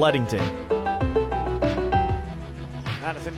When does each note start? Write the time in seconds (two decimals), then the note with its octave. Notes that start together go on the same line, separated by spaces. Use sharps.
0.09 E3 C5
0.40 A3 C4 B4
0.70 G3 A4
0.86 G4
1.01 C4
1.16 A4
1.31 E3 G4
1.46 F#4
1.62 G3 D4 E4
1.77 F#4
1.92 F#3 G4